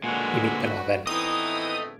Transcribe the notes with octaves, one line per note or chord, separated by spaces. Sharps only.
A#2 D3 G#3 F#4 B4 F#5
E3 A3 B3 C4 D#5 A#5 D#6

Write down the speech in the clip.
i mitten av en